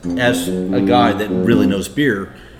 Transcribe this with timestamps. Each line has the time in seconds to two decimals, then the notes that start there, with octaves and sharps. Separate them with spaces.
0.04 F2
0.25 F2
0.46 F#2
0.68 G2
1.30 F#2
1.51 F2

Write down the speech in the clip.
as a guy that really knows beer,